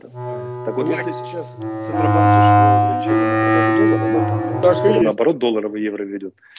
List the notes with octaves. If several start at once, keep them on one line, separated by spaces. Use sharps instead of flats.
B2
A2
G#2
A2
A2
A2
G#2
A2
B2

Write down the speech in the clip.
Да, да. Так вот, если сейчас Центробанк же ввел ограничения на продажу доллара, да, там, или да, наоборот, долларов и евро ведет,